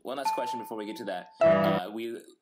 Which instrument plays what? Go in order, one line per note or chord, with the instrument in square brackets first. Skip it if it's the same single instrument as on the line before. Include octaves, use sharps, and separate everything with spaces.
[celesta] A5
[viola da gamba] G2 E3 [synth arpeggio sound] E5